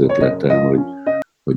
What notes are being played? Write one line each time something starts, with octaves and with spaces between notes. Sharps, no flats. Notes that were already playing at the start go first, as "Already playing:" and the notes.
Already playing: F#1
C#5
F#2 D#5
F3 D#5
C#4
C#3 D#5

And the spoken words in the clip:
ötlete, hogy, hogy